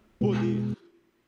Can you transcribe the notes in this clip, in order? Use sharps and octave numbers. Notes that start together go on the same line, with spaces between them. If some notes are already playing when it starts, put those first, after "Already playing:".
B2 G#3 B3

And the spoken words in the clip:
poder,